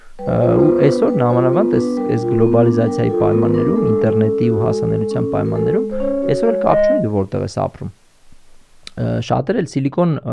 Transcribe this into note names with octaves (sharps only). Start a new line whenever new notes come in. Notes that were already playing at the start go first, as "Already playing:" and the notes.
G3 B4
C5
B4
F4 C5
B4
C5
B3
B4
C5
D4 B4
G3 B4
F4 C5
B3 B4
D4 B4
G3 A#4
F4
B3
D4
G3 A#4
F4 A4
B3 A#4
B4
D4 A#4
G#3 A4
G#3
C#4
F#4
G#3
G#3
C#4
F#4
A#4
G#3 A4
G#3
C5
C#4 C#5
F#4 C#5
G#3 C#5
G#3 D#5